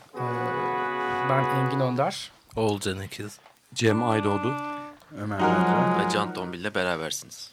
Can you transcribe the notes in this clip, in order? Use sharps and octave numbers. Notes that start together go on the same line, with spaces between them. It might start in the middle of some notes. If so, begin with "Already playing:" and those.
C#3 B3 F#4 G#4 B4
D4
F3 F#3 G#3 D#4 F#4 A#4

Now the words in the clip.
e, ben Engin Önder, Oğulcan Ekiz. Cem Aydoğdu. Ömer Madra. Ve Can Tombil ile berabersiniz.